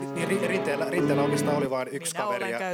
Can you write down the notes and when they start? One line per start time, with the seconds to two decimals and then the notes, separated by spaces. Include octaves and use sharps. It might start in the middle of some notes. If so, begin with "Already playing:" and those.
Already playing: C#3
0.13 B2 G3 A#3 C#4 E4
0.98 A2 D3 F3 G#3 B3 E4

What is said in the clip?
Niin, rinteellä, rinteellä oikeastaan oli vain yksi kaveri, ja,